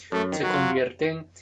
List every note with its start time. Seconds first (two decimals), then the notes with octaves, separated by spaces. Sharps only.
0.12 F#2 A3
0.32 D#3
0.43 F#3
0.54 F4